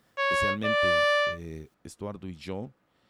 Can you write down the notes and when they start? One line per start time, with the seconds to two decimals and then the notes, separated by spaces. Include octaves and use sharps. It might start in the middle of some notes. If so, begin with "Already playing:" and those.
0.18 C#5
0.66 D5